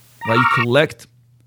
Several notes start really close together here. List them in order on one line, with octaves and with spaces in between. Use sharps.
A#5 D6 E6 F6 C#6